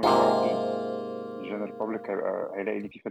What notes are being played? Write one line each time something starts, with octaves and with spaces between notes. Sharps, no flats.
G#2 C3 A#3 F4